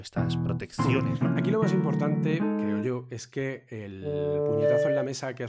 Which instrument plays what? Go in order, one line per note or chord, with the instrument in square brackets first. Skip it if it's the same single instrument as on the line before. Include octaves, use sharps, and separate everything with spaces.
[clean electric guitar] E2 B2 E3
D2 A#2 E3 C4 C6
C3 E3 F3 A#3 C#4
D3 E3 F#3 A3 A#4
G#3 D#4 A4
[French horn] D3
[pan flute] D5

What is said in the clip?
estas protecciones. ¿no? Aquí lo más importante, creo yo, es que el puñetazo en la mesa que ha